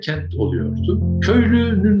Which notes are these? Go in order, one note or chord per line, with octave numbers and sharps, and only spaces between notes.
F2
C3
A3
F2
F3
F2
F3
F3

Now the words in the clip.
kent oluyordu. Köylünün